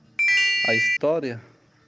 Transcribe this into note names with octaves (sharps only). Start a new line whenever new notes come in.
D7
B6
F7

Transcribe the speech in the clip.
a história